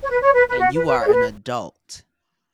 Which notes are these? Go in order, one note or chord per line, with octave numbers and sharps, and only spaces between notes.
C#5
B4
C#5
B4
B4
F#4
B4
B4
C#5
G#4
B4